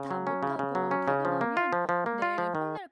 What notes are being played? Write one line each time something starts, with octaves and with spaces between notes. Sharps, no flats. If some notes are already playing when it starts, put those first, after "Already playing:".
Already playing: C#3
F#3
C#4
C#3
C#3
F#3
C#4
C#3
F3
A#3
F4
F3
F3
A#3
F4
F3
D#3